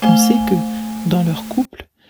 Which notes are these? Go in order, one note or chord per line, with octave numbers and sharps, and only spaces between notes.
A3 C5 G#5 G7